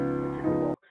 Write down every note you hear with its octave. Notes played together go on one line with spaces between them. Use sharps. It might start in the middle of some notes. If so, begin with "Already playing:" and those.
Already playing: C#2 C#3 F3 B3 D#4
C#2 C#3 F3 B3 D#4